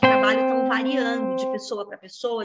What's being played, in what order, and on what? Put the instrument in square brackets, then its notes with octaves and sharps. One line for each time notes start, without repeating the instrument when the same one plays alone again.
[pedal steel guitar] C4 C5 G5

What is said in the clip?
trabalho estão variando de pessoa para pessoa,